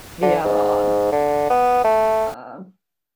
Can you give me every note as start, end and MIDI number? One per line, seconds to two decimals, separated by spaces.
0.22 0.36 50
0.45 1.10 44
1.13 1.49 50
1.50 1.83 59
1.84 2.28 57